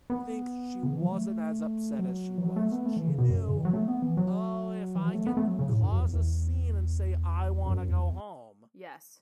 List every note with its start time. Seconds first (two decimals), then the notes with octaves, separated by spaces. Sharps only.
0.10 B3
0.83 C#3
0.93 E3
1.01 F#3
1.12 A3
1.99 F#3
2.38 E3
2.43 F#3
2.56 A3
2.72 B3
2.86 A3
2.97 E3
3.08 C#3
3.18 B2
3.30 F#2
3.48 C#3
3.57 E3
3.65 F#3
3.73 A3
3.88 B3
4.02 E3
4.17 F#3
4.95 E3
5.04 F#3
5.15 A3
5.27 B3
5.37 A3
5.48 F#3
5.59 C#3
5.69 A2
5.81 F#2
5.92 F#2
5.99 E2
6.13 E2
7.66 F#2
7.87 E2